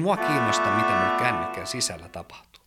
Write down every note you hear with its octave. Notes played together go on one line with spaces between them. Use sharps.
A3 B3 F4 F#4 D5 E5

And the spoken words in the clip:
mua kiinnosta, mitä mun kännykän sisällä tapahtuu.